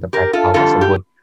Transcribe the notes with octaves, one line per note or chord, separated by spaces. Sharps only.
G4 A#4
F4 A4
F2 D3 G3 F4 A4
G4